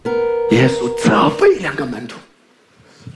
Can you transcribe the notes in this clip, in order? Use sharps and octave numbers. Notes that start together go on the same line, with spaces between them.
B3 A#4